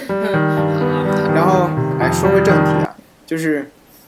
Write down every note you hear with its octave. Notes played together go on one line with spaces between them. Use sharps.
G3
D#3
G2
B3
G3
D#3
D#3
C3
F2
G3
D#3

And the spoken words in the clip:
好。然后哎，说回正题啊，就是